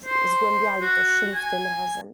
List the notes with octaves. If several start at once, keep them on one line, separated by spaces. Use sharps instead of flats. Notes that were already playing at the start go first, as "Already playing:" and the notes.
C5
F#4
G#5